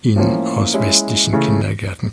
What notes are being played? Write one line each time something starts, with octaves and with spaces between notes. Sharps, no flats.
A2 F3 A#3 C#4 F4
G#3 C#4 E4
C#3 E3 A3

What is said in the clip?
ihn aus westlichen Kindergärten